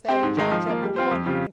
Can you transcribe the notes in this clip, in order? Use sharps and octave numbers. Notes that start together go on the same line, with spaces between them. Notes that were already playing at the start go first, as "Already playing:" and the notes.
C4 G4 C5
G#2
D#3 G#3 D#4
F3
A#3 F4
G3
C4 F4 C5
F2
C#3 G3 C4 F4